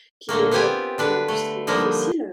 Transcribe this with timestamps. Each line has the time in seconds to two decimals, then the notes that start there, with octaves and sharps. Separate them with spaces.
0.29 A#2 D3 A3 A#3
0.51 B3 C4 F4 G4 G#5
0.98 D3 D4 B4
1.28 A3
1.67 D3 F3 G3 A#3 D#4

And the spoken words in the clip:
qui développent l'industrie fossile.